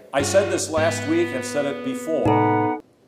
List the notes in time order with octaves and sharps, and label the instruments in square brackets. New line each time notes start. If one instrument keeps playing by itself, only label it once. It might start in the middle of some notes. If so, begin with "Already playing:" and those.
[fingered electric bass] G2 [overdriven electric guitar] F4 F#5
[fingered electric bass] G#2 [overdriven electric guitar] B3
[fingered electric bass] A2 C3 G#3 [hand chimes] D#4 A4 [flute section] B4 F#5 A#5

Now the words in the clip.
I said this last week, I've said it before,